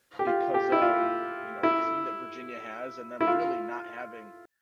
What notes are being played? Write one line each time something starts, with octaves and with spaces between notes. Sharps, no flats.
G4
F4
G4
E4
F4
E4
E4
F4